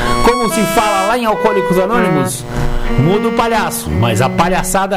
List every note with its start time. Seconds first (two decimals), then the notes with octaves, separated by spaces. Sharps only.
0.04 C#6
0.51 E4
1.32 B4
1.92 F#3
2.84 A#3
3.89 F#3